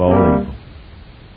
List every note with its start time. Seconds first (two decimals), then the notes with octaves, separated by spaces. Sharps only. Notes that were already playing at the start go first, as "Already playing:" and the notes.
0.08 C3
0.11 A#3
0.14 G3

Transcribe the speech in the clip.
all evil.